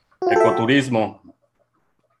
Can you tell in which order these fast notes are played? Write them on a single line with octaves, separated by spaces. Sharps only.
F#4 F4 G5 A4 E5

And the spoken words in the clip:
ecoturismo.